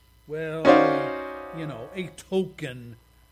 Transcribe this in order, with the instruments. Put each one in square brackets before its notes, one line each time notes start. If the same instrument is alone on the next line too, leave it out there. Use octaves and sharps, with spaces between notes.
[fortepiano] C#4 D#4 F#4 C5 D5 F5